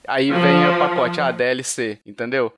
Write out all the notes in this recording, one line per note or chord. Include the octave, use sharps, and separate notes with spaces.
F3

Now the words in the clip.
Aí vem o pacote, ah, DLC, entendeu?